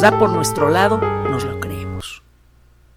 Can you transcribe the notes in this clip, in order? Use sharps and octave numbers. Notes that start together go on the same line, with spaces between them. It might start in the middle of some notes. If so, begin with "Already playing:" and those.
Already playing: A2 G4
A4
A4
G#2 A#4
A4
G2
G#4
F#2 G#4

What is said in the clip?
da por nuestro lado, nos lo creemos.